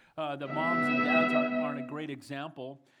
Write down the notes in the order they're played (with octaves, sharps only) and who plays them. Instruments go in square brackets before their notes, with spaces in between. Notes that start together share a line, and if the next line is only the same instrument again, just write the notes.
[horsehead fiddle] B3 E5